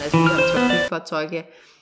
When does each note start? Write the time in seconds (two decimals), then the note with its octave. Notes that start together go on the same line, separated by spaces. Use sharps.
0.14 E3
0.26 F6
0.38 C5
0.56 B3
0.70 D5